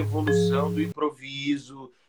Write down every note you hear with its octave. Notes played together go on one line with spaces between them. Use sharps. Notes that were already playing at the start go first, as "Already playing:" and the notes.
Already playing: G#2
F3 G#4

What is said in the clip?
evolução do improviso,